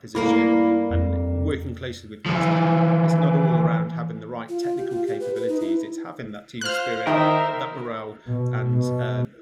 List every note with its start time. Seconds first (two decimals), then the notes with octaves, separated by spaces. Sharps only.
0.15 G2 A#3 E4 A#4
0.90 F2
2.26 E3 F3
4.49 F4
4.61 F4
4.78 G4
4.91 F4
5.06 G4
5.20 B4
5.36 B4
5.49 D#4
5.60 E4
6.61 F4 C5 F6 F#6
7.07 D#3 E4 A#4 C5 D#5 E5 D#6
8.27 B2
8.73 B2